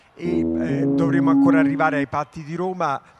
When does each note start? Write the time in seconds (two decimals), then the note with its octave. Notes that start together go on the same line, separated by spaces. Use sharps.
0.24 E2
0.68 C#3
1.12 C#4